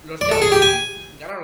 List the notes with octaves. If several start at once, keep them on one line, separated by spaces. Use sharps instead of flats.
D5
A4
G#4
G4
G#5